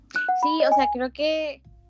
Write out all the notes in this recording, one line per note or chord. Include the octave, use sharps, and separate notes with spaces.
F#6
F#5
B5
D#5
G#5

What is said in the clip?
Sí, o sea, creo que,